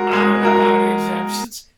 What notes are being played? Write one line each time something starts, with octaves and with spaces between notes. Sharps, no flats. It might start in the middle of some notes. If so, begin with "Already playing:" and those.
Already playing: G#3 F#4 A#4
G#3
F#4 A#4